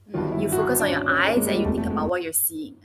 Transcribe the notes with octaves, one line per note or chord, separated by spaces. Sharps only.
G1 G2 D#3 F#3 F4
E4
F#4
D4
C#4
C#4
A#3
G#3
G3
G#3
F1 E2 C3 F3 A3
A3
G#3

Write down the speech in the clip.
Mm. you focus on your eyes and you think about what you're seeing.